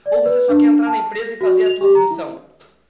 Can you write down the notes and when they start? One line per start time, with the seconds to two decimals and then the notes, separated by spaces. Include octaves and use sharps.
0.06 D5
0.26 B4
0.49 D4
0.87 A5
1.13 A#6
1.41 F#4
1.66 F7
1.81 G4
1.95 A#5
2.11 E4